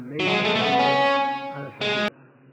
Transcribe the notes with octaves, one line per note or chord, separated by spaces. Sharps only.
F#3
G#3
A3
A3
B3
C#4
G#3